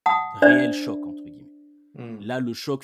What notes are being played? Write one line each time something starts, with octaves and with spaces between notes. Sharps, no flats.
F#5 A5 D#6
D4 C5 D5 E5